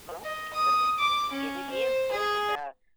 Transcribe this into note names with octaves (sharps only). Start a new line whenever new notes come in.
D#5
D#6
D6
C#4
C5
G#4